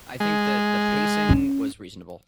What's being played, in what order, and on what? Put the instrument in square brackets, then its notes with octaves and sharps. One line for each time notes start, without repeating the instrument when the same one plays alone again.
[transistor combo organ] G#3
[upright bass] C#4